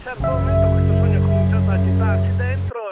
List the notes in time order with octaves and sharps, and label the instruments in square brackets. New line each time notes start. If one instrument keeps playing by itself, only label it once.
[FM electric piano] A1 E5 [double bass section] F#2 C#3